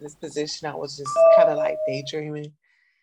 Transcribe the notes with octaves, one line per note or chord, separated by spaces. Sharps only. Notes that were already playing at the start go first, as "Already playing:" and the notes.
D6
E5
D#5